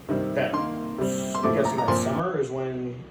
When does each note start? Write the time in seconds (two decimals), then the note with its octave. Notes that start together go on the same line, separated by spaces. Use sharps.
0.09 C3 D#3 G3 C4
0.53 D#3 A#3 C6
0.98 C3 G3 C4
1.35 C6
1.43 A2 F3 A3 D6
1.65 A#5
1.78 A#5
1.88 A#2 F3 C4 C6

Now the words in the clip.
that I'm guessing that summer is when